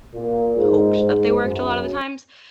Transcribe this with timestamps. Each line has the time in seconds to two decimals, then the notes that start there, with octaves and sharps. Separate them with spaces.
0.13 A#2
0.57 G#2
0.99 G#2
1.43 F#2